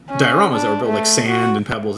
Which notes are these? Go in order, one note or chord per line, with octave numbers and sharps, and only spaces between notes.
C#4
D4
A3
F#4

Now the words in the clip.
dioramas that were built like sand and pebbles.